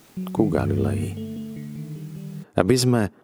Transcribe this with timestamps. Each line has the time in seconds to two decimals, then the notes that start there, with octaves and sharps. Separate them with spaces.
0.17 F#3
0.37 D#3
0.57 G2
0.77 A#3
0.97 D3
1.17 A3
1.36 A3
1.56 D3
1.76 D#3
1.95 G3
2.16 G3